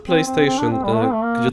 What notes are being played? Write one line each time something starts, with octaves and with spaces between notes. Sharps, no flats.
C4
C4
C4
D4
C4
G3
A3
C4
A3
A#3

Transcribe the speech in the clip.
PlayStation, e, gdzie